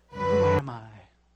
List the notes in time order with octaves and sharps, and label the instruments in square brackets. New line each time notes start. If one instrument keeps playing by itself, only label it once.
[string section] F#2 D3 F#3 B4